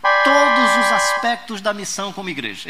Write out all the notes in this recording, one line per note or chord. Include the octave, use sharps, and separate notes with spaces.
D5 G5 G#5 B5 C6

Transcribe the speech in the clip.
todos os aspectos da missão como igreja.